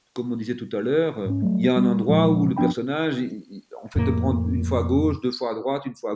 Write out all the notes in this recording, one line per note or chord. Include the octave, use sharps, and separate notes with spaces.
G#2 C#4
F#3 G3 A3
G3
A#2 F3 G#3
F3 B3 D4 G5 B5
F2 A2 A#3